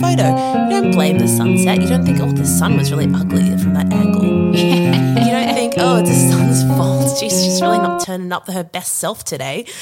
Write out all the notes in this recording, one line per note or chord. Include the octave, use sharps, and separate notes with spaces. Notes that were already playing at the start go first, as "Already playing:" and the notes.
Already playing: C3
C4
A#3
F#3
A#2
F#3
F2
C#3
F2
C#3
F#2
F#2
F#2
G#3
F3
F3
C3
A#3
C#4
F3
C3
C3
C#4
C#4
F#3
F4